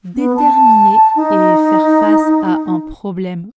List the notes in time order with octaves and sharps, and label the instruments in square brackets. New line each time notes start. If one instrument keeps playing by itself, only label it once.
[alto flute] B3
A5
D#4